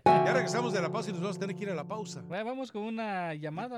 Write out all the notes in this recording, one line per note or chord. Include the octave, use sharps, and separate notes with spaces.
B2 D3 F3 F#4 E5 G5 G#5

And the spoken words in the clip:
ya regresamos de la pausa y nos vamos a tener que ir a la pausa. Bueno, vamos con una llamada.